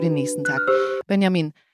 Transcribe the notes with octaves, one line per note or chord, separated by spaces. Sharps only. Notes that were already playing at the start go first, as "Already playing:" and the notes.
Already playing: D4 F#4 B4
F#6
F6
G4 C5 E6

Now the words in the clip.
den nächsten Tag. Benjamin,